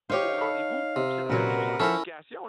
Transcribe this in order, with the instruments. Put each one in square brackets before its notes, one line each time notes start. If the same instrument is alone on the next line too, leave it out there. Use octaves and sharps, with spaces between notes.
[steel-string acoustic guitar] D#4 C#5 [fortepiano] G4 C5 [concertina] F5
[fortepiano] A4 B5
[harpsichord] C3
[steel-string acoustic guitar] A#2 F#4 [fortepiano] C#3 F#3 [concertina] A#4 B4 F#5
[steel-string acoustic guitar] F3 [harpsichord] C#4 E4 A#4 [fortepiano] A4 [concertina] E5 F#5